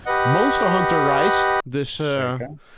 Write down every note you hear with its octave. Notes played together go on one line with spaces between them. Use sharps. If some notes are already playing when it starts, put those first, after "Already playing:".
G4 B4 D#5 F#5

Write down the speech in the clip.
Monster Hunter Rise. Dus uh, daar